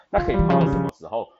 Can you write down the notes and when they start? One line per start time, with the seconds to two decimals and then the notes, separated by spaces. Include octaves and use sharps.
0.17 C#3 F4
0.28 D3
0.34 G3
0.39 E3
0.50 C#3 F3
0.61 E3
0.66 C#3
0.73 F3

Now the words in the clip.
那可以泡到什么时候？